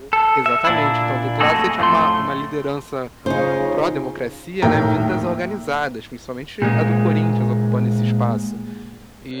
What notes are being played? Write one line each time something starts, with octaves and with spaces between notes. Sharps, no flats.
A4
E5
A#2 D4 E4
F2 G#3 A3 F#4 G#4 A4
F2 A2 A3 C6
C#3 D#4 F4 C5
A#1 D#2 A2 D#3 G5 A#5
A#2 G#3